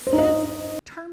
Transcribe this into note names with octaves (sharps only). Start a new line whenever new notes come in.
C5
D#4
D#5